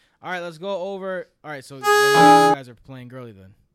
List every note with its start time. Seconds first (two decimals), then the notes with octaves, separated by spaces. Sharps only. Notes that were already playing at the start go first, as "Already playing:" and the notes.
1.84 G#4
2.14 E3 D4